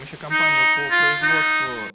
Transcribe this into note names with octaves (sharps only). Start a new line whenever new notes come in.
D#4
F4
D#4